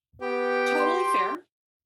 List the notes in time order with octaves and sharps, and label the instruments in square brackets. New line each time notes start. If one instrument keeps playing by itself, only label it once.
[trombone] B3 [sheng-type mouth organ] G4 G5
[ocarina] C6